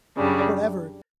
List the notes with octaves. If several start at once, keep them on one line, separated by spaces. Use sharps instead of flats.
F#2 C#3 G3 D4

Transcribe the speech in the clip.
whatever